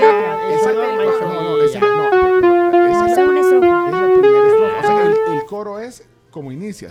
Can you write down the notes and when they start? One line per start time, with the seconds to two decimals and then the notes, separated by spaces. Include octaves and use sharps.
0.02 A4
0.10 G#4
0.20 A4
1.82 G#4
2.12 F#4
2.43 F4
2.73 F4
3.17 F#4
3.62 F4
3.92 F#4
4.23 G#4
4.53 A4
4.83 G#4
5.13 A4